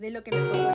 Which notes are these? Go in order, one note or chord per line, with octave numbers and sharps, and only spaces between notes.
C#3 F#3 A#4
F#4